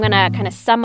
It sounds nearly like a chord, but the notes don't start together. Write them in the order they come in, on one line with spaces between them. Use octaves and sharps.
A2 B3 F#3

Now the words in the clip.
going to kind of sum